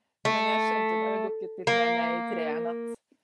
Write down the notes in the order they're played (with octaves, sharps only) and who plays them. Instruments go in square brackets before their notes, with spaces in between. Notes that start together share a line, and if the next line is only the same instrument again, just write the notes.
[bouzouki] A3
A#3